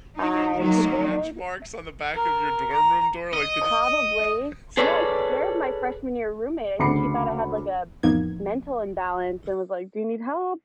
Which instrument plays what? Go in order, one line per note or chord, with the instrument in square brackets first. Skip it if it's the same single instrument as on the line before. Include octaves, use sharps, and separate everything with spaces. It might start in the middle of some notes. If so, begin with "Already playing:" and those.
[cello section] D#4
D#3 F#3 A#3
[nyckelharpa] A#4
A#5
[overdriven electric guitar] D#5
[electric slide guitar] G#4 A4 B4 C#5 D5
[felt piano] D2 C#3 B5 D6 C7 C#7
[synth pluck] A1 F2 A#3 B3 D#4 G#6